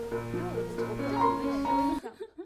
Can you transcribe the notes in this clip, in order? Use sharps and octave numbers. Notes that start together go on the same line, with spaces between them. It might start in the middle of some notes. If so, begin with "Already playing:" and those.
Already playing: A#3
A#2
F3
A#3
A#2
C#4
A#5
A#3 C6
C#4
C#4 A#5